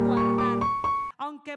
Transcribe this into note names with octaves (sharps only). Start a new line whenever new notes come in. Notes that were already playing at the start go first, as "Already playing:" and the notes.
Already playing: A#2 G3 A#3
C#6
D6
C#6
C#6